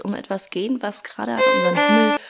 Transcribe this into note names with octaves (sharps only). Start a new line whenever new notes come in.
C5
D4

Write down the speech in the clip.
um etwas gehen, was gerade an unseren Himmel